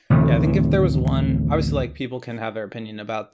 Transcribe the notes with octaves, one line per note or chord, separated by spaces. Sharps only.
A1 D2 C3 D#3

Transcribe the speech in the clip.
Yeah, I think if there was one, obviously, like people can have their opinion about